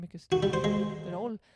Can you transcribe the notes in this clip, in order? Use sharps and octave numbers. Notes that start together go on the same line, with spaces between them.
F#4
G3
C5
G#3